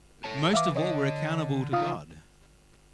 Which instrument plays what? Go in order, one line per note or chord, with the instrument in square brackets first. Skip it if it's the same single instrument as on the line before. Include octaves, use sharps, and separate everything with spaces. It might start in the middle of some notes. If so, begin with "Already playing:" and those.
[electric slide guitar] A4 C#5 A5
[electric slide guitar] E3 [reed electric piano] E5 F5 D6
[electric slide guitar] D3 [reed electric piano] C#5 D#5
[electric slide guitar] C#3 D#4 [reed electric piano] F4 F5 D#6